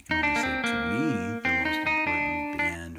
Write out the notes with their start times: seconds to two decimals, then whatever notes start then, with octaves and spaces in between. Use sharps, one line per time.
0.11 D#4
0.23 D4
0.36 A#3
0.43 C4
0.64 A#3
1.45 C4
1.65 D#4
1.87 D#4
2.07 D4
2.59 D4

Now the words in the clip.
can only say to me the most important band